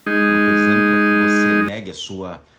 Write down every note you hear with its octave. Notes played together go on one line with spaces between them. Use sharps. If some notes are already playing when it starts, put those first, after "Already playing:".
G#3 D#4